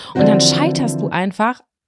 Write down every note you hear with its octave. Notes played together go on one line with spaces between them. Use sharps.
D3 E3 F3 C4 F#4 A#4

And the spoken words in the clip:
und dann scheiterst du einfach